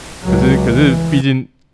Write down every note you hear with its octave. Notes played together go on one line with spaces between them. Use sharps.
C#2 F#3
E3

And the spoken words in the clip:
可是，可是，毕竟